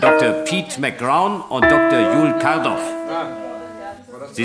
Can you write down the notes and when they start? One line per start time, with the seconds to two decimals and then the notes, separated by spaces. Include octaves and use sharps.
0.03 D#3 D#5
1.62 E4 A6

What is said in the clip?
Dr. Pete McGrown und Dr. Jule Kardoff. Sie